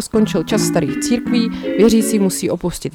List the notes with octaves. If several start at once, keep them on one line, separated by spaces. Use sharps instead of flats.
E3 G3 B3
E3 A3 D4 F4
B3 D4 G4
F#3 A3 C4 D#4
C#4 E4 G#4 C5
A3 C#4 F#4 A4 C#5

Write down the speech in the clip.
skončil čas starých církví, věřící musí opustit